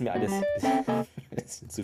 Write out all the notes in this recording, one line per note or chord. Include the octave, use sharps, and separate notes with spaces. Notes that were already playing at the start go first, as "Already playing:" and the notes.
C2 A#2 F#4
G3 G4
D5
C4 C#4 A4 E5 G5
C3 A#3 A4 D#5 G#5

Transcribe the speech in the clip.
mir alles zu